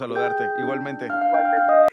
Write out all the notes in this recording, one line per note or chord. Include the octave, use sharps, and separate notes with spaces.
G#4 G5 G6
G#4
D4
D4
D4 F5 F6
F5 F6
D4 G5 G6
F5 F6
D4 F5 F6
D#5 D#6